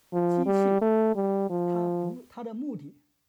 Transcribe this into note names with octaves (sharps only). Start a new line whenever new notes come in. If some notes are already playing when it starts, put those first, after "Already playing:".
F3
G3
A3
G3
F3